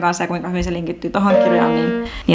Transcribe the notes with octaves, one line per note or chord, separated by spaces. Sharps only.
A#3 C#5 D5